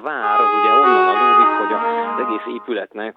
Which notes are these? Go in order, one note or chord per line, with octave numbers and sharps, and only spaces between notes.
G#4
F#4
G#4
D#4
A#3
G#3